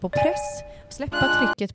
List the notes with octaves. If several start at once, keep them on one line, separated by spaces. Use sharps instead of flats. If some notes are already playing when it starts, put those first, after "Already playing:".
D5 G#5
G#3 D4 F4 F#6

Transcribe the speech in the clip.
på press, släppa trycket